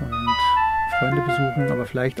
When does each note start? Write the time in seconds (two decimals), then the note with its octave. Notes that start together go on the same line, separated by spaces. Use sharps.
0.12 D#6
0.28 B5
0.57 A5
0.93 F5
1.12 F4
1.29 F5
1.57 B4